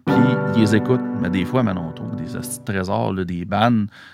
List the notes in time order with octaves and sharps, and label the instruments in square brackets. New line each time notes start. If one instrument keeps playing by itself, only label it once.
[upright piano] B2 D3 G3 B3 A5 F6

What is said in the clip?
puis il les écoute. Mais des fois, maintenant, on trouve des trésors, là, des bannes